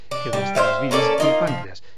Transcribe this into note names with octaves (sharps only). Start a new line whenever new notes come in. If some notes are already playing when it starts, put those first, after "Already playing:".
D4
G3
C5 C#5 E5 F5
A#3 C#4 A4 D5
A#3 D#4 F4
F3